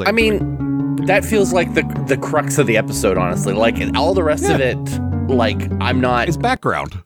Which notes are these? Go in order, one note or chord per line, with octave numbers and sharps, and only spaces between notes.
C#2 D4
C#3 D4
C#3 C#4
D3
D3
E2
C#4
D2 B3
D2
D3
C#3
C#3
C#3
C#3
C#3
C#2
D3 A#3
G3
D3
A#3
D2 B3
E2 C#4
E2
E2
E2
C#3
C#3
F#2 B3
D3 A#3
F#2 B3
F#2 G3
F#2 G3
D3 F#3
C#2
C#3